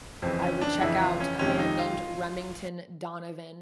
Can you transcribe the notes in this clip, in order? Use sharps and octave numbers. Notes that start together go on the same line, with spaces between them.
F2 C#3 E3 C4
C#4
D4
F2 C#3 E3 E4
F4
C#4
F2 C3 D#3 G#3 C#4
D#4
F4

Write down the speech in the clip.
I would check out a man named Remington Donovan.